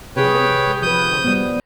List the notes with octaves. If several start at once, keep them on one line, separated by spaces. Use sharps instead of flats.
C3 G#4 B4 C#5 G5
F3 B4 D#6 G6
G3 B3